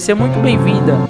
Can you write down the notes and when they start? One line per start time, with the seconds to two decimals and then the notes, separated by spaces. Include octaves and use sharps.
0.19 C3 C4
0.36 A3
0.52 F#2
0.67 D3
0.83 C4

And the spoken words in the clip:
ser muito bem-vinda,